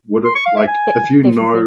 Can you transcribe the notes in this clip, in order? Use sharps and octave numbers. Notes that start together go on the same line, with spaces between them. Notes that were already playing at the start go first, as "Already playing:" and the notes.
C6
C#6
F5
E5
G#5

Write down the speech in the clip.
Would it like De- if you definitely.